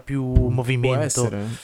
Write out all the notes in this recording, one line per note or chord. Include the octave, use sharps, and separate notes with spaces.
A2